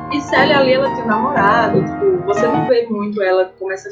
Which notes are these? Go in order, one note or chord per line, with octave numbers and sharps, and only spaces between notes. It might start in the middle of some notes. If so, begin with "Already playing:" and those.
Already playing: D#2 D#3 A#3 C6
C6
A5
C#2 C3 D#3 F#3 A#3 A#5
A#5
A5
F2 D#3 A3 C4 D#4 F5
D#5
F5
F5
A#2 A3 C#4 D#5
A5
F#5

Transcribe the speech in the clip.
E Sally ali, ela tinha um namorado, tipo, você não vê muito ela como essa